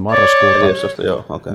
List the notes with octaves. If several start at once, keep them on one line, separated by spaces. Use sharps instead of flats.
C#5 D5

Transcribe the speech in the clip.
marraskuuta, 14, joo, okay.